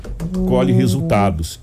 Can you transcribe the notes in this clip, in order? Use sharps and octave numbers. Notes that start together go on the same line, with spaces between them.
E3
F#3
E3
G3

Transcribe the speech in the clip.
colhe resultados.